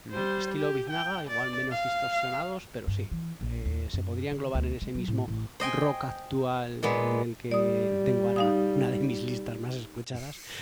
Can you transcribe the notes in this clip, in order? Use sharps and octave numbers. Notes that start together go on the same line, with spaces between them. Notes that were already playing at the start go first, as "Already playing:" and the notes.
G3 C5
G4
G5
D5
F5
G2
E3
A#1
D#2
F#2
D3
D2
G#3
F#3
A2
A1
C5 D#5 G5 G#5
A#2 G#3 B3
G3 D5 D#6
D#4 F5 D#6